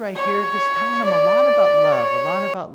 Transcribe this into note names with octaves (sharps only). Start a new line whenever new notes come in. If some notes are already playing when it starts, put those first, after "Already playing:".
C#5
D5
C#5